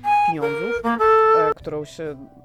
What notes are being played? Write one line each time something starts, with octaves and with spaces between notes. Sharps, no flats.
G#5
A#4
A#3
A4